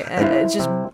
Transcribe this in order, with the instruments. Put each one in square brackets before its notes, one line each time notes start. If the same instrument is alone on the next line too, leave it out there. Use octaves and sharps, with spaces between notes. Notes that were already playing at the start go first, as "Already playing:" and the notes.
[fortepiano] E4 [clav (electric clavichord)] F4 B4 C5
[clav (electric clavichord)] C3